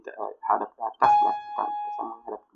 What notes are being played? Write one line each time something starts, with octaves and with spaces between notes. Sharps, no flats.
G#5